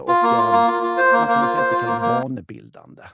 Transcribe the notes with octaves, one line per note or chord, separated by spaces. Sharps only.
F4
A#3
F4
A#3
F4
F4
C5
A#3
A#3
F4
C5
F4
A#3
A#3